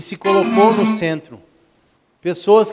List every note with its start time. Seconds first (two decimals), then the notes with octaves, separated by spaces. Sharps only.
0.26 F4
0.44 A#3
0.52 A3
0.70 A#3
0.77 A3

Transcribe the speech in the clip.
se colocou no centro. Pessoas